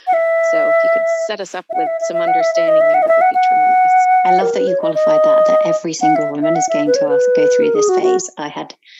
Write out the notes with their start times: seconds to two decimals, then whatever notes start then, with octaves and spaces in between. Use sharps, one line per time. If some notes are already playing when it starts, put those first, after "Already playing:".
0.07 F#5
0.14 E5
1.70 E5
1.74 F#5
1.87 E5
2.01 E5
2.14 E5
2.28 F#5
2.41 E5
2.55 E5
2.68 D#5
2.81 E5
2.94 F#5
3.02 D#5
3.08 E5
3.21 F#5
3.34 F#5
4.41 A#4
4.55 B4
4.67 C#5
4.81 D#5
4.95 D#5
6.01 F#5
6.16 E5
6.42 E5
6.55 F#5
6.69 E5
6.87 B4
6.96 C#5
7.09 B4
7.62 A#4
7.75 G#4
7.89 F#4
8.03 F#4